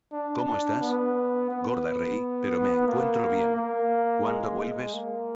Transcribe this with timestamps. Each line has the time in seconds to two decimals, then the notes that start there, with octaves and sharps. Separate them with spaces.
0.12 D4
0.47 D4
0.81 B3
1.50 B3
2.87 A#3
3.56 A#3
4.25 G#3
4.60 G#3
4.94 A#3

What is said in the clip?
¿Cómo estás? Gorda reí, pero me encuentro bien. ¿Cuándo vuelves?